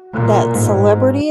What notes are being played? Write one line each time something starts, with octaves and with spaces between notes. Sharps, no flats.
A#2
G#2